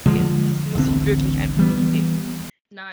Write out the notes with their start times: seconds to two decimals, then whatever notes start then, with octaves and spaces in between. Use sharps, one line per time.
0.06 D3 F3 G#3
0.75 D1 A1 D3 C4
1.57 E3 G3 B3